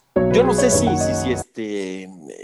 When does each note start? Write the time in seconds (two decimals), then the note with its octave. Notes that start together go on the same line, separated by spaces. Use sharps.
0.16 B1 B2 F#3 C#5
0.31 B4
0.44 G#4
0.58 C#5
0.68 B4
0.72 F#1 F#2 D#3 F#3 C#5
0.87 F#5
1.00 D#5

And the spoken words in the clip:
Yo no sé si, si, si, este,